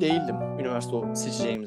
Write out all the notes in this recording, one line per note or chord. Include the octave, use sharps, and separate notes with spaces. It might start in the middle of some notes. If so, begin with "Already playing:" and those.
Already playing: F#3
F#5
F5
B2
D5
B2
A3
G3 D5